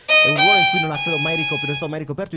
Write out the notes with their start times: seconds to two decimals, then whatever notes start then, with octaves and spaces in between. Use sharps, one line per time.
0.09 D#5
0.37 G5
0.95 G#5